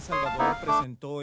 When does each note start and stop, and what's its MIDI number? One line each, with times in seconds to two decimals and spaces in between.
0.12 0.23 73
0.12 0.23 84
0.12 0.23 87
0.26 0.35 77
0.26 0.35 81
0.39 0.51 58
0.39 0.51 59
0.39 0.51 63
0.39 0.51 64
0.52 0.64 77
0.68 0.80 57
0.68 0.80 62
0.68 0.80 86